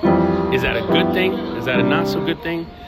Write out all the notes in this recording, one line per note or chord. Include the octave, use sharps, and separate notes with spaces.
F2 E3 G3 C4 F4
G2 F3 B3 E4 G4
C3 G3 D4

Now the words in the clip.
Is that a good thing? Is that a not so good thing?